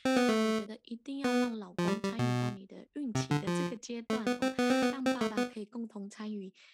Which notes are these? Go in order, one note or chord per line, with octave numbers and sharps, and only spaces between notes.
C4
B3
A3
B3
F3
G3
G3
B2
C3
D3
F3
A3
B3
C4
B3
C4
B3
C4
A3
B3